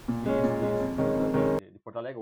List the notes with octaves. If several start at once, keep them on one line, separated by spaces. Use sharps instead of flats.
A#2
G#3 C#4
A#2
G#3 C#4
F2
D#3 G#3 C#4
F2
D#3 G#3 C#4